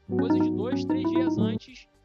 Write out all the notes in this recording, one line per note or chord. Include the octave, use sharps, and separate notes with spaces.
G#2 F#3 B3 F#4
C#4
D#4
D#4
C#4
D#4
E4
E4
D#4
A2 F#3 A3